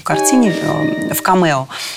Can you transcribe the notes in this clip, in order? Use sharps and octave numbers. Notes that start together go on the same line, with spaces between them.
D#4 G4 C#5 G#5
D5 A#6